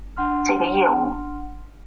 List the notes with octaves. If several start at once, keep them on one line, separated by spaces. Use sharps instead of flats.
D4 F#5 C6 F6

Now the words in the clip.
这个业务，